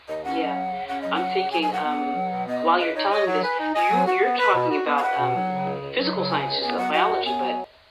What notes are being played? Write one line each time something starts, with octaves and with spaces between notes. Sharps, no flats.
D#2 D#5
C#4 F#5
F#3
C#3
C#3
C#4 F#5
F#3 D#5
F#5
C#3
C#3
F#3 G#5
G#5
B2 F#5
B3
C#2
F#3
B2
B3 D#5
C#2
B4 D#5
D#4 C#5
C#5 D#5
F#3
B4 G#5
D#4
D#5 G#5
F#3
F#4 F#5
B3
B4 B5
B2
F#4
B3
G#5
B4 F#5
B2
F#3
C#3
C#2
C#2
F#3
C#3
C#2 G#5
C#2
B3 G#5
F#3 F#5
F#4 F#5
F#2
B3 G#5
F#3